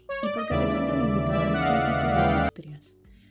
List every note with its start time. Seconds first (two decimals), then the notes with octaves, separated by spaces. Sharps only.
0.09 C#5
0.23 D5
0.37 D#5
0.50 D#2 C#3 E3 G#3 D5 E5
1.33 D#2 C#3 E3 G#3 D5 E5
1.54 F#5
1.60 D#5 F5
2.16 D#2 C#3 E3 G#3 F5 G5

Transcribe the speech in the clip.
y porque resulta un indicador típico de industrias.